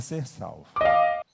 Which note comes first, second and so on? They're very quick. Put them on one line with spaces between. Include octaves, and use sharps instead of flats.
D6 D#5 F5